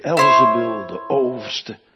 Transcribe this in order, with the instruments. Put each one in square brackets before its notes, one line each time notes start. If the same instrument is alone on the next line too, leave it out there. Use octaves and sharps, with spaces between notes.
[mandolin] E4 C5 C#5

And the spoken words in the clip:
Elzebul, de overste